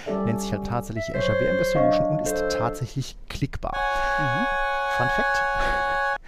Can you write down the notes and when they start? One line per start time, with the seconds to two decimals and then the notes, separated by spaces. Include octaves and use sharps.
0.06 G3 C#4 G4 A4 D5 E5
0.96 E5
1.14 F#3 C5 C#5
1.75 F#3 D4 D#5 F5 C#6
2.26 A4 C5
3.73 C#5 F#5 G#5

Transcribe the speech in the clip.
nennt sich halt tatsächlich Azure VMware Solution und ist tatsächlich klickbar. Mhm. Fun Fact.